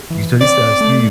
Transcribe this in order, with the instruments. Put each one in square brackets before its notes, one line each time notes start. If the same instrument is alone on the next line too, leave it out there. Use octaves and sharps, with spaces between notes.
[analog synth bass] E3
[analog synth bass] C4 [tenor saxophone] D5
[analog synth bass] A3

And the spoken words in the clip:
گیتاریست اصلی یه